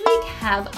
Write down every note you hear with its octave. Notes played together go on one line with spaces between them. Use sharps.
E4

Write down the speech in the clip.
week. Have